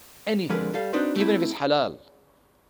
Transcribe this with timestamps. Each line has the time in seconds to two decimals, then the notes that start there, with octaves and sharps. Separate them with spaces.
0.49 F2 D3 F3 G#3 A#4 B4
0.74 G3 A4 F5
0.93 C4 D4 D#4 F#4 B4 C5
1.16 A3 C4 E4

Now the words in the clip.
anything, even if it's halal,